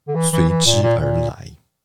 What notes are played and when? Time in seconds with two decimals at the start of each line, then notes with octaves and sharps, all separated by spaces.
0.08 D3
0.15 E3
0.32 E3
0.49 E3
0.66 A#2
0.83 A#2
1.00 A#2